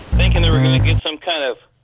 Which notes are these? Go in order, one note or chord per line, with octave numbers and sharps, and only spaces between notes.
A#1
G1
C3
G#1